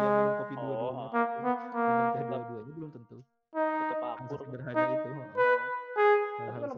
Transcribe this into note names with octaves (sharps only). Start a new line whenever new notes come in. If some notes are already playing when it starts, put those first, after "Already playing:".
Already playing: G#3
A#3
B3
A#3
D#4
D#4
B4
G#4